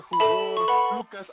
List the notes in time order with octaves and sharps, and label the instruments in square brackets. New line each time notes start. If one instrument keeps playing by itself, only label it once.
[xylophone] B5
A4 E5 A5
C#6
B4 F#5 B5